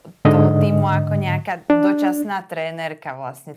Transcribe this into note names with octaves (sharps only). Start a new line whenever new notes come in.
G#2 D3 D#5
D4